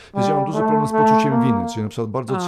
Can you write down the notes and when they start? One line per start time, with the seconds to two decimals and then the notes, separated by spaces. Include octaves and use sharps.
0.15 G3
0.53 A3
0.93 A3
1.30 A#3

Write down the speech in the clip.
wiesz, ja mam duży problem z poczuciem winy, czyli na przykład bardzo A.